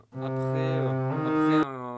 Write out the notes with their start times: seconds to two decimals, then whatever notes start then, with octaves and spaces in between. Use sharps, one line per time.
0.15 C3
1.12 D#3